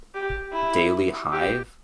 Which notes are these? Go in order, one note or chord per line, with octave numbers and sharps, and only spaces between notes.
G4
E4
G4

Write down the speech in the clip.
Daily Hive.